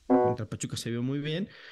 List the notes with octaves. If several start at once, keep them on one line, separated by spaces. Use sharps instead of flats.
B2 C4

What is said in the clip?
Contra Pachuca se vio muy bien.